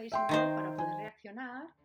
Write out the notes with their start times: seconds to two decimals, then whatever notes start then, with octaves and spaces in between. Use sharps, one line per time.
0.12 E5 G5 C6
0.29 D#3 D#4 C5
0.78 G#5